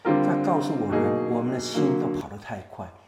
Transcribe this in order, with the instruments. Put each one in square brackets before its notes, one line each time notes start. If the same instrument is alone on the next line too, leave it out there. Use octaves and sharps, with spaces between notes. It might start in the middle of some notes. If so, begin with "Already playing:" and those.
[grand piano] D3 G3 C4 F4 A#4
B2 F#3 A#3 D#4 G#4
D3 F#3 A#3